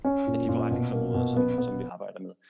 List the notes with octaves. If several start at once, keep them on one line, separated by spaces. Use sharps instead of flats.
C#4 C#5
A#2
A#2
B2
A#3
B2
B3
B3